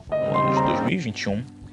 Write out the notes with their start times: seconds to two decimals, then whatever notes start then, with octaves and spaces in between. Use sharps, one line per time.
0.11 D#2 C#3 G3 C4 D#5
0.34 C6
0.57 A#5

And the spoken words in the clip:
no ano de 2021,